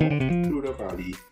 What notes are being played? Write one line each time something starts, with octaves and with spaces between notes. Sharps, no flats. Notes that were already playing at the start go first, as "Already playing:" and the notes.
D#3
D3
C3
F3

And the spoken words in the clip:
valley